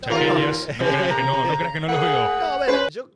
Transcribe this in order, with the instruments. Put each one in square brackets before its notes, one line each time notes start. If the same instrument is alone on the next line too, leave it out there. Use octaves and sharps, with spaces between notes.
[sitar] D#2 F4 A#4
C3
[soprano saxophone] A#5
[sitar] A3 G#4 [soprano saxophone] F#5
[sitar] C#4 B4 C5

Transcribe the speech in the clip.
No, no. chaqueñas. No, creas que no, no creas que no los veo. No, a ver, yo